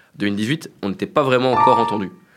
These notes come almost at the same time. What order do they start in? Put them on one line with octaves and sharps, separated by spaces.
A5 D6 A#5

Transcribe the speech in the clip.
En 2018, on n'était pas vraiment encore entendu.